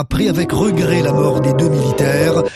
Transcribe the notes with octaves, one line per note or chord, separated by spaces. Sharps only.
C4
D#4
E4
F#4
D#4 G4
B2
B4
B2
G3 C5
D#4 C5
B2 B4
G3 A4
G2 B4
D#4 B4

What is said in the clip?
appris avec regret la mort des deux militaires